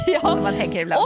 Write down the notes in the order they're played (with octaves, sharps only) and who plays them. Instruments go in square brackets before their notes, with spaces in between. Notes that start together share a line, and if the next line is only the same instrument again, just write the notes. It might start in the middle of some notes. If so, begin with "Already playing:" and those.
Already playing: [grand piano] E5
E2 D#3 G#3 B3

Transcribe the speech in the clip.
Ja. Som man tänker ibland.